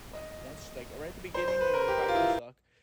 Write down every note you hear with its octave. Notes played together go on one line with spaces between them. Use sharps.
D#5
C5
C5
B4
A#4
G4
F4
E4